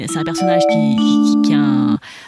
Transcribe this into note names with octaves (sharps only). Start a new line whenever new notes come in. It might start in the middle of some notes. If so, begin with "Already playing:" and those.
E4
D5 F#5
A3
D4